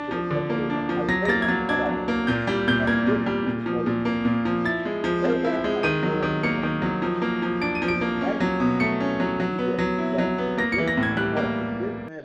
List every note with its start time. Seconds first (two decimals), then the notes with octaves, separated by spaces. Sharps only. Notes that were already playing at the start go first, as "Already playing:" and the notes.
Already playing: D4
0.11 F3
0.31 D3
0.50 A#3
0.70 D4
0.89 F3
1.08 F#3 A#6
1.25 A#6
1.28 A#3 A6
1.42 G#6
1.48 F#3 A6
1.69 D4 G#6
1.89 F#3
2.08 A#3
2.27 A#2 G6
2.47 G3 G6
2.68 A#2 G6
2.87 A#3 G#6
3.07 A#2
3.26 G3
3.47 A#2
3.66 F3
3.86 A#2
4.05 A#3
4.25 A#2
4.45 F3
4.65 E4 A6
4.85 G#3
5.04 F3
5.24 C4
5.44 E4
5.64 G#3
5.83 D#3 D#7
6.03 F#3
6.23 D#3
6.43 A#3 C#7
6.63 D#3
6.82 F#3
7.02 F3
7.22 A#3
7.42 F3
7.61 D4 D7
7.75 D#7
7.82 F3
7.88 D7
8.01 A#3
8.21 C#4
8.40 F#3
8.60 B2
8.80 A3 C#7
9.00 C#4
9.20 F#3
9.40 F#3
9.59 B3
9.79 F#3
9.98 E4
10.18 F#3
10.38 B3
10.58 A#3 A#6
10.72 C#7
10.78 E3
10.88 A#6
10.97 A2
11.03 G#6
11.17 G3 F#6
11.37 A#3